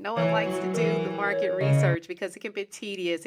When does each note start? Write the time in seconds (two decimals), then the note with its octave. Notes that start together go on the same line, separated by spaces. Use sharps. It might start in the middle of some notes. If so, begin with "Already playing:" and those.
0.16 E3 C#5
0.45 F#3
0.74 E3 A#4
1.32 C#5
1.61 C#3 D#5